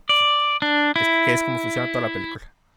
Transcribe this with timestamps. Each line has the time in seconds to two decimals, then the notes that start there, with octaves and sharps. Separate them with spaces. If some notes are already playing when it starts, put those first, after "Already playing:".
0.09 D5
0.62 D4
0.96 E4